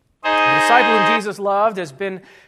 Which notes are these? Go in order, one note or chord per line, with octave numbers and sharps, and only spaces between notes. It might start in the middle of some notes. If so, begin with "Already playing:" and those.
D#4 G#4 C5 D#5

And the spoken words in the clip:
The disciple whom Jesus loved has been